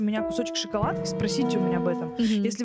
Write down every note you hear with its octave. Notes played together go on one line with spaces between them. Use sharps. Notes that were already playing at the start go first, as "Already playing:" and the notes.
E4
D#3 F#3 G#3 A#4
B3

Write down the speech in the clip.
меня кусочек шоколадки, спросите у меня об этом. Угу. Если